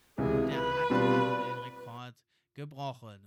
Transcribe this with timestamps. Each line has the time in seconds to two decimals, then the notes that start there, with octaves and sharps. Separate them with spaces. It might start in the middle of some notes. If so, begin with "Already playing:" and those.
0.18 C#2 C3 E3 G#4
0.54 B4
0.90 B2 G3 C4 F4